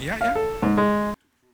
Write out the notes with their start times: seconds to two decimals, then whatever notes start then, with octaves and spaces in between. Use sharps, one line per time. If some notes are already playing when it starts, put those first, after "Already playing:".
0.21 F5
0.35 A4
0.62 G#2
0.77 G#3